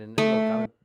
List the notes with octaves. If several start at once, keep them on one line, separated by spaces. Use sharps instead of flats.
A3